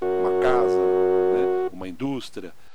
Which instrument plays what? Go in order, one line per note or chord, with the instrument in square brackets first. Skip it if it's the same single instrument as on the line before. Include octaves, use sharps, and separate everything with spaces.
[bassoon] F#2 [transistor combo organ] F#4